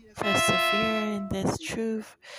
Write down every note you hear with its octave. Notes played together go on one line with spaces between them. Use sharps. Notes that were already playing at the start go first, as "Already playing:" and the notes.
F4 E5